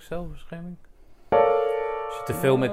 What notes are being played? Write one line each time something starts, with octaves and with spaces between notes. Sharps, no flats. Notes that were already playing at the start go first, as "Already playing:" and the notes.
A4 A#4 C#5 D5 F5 A5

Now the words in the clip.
zelfbescherming? Als je te veel met